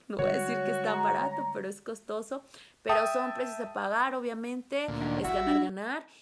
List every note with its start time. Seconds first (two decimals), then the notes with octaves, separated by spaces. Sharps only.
0.19 D3 G3 G#3 F#4 C#5
0.87 A#5
2.89 E5 G5 A5 D#6
4.88 D2 A#2
5.01 D3 D#3 D4
5.24 G#1 E4 F#4
5.47 D4